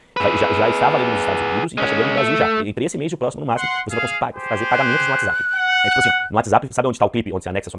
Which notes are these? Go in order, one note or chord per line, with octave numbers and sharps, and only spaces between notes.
G#4 B4
G#3 C#4
A3
F#5 C6
G#4 F5
G4 G#4 C5
F#6
F#5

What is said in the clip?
Vai, já, já está valendo nos Estados Unidos e está chegando no Brasil já. Entre esse mês e o próximo, no máximo, você vai conseguir fazer pagamentos no WhatsApp. É tipo assim, no WhatsApp, sabe onde está o clipe, onde você anexa a sua